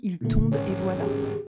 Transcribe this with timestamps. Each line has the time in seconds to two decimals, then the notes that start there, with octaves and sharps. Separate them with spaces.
0.21 A#2 D3 A3
0.52 G#1 C#4
1.00 G4 G#4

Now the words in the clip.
il tombe et voilà.